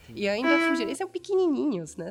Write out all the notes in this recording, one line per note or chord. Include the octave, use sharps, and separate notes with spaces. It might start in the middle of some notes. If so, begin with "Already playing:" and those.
E4